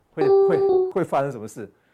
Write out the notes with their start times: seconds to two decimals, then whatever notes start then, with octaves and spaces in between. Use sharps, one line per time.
0.21 G4
0.53 G4
0.69 F#4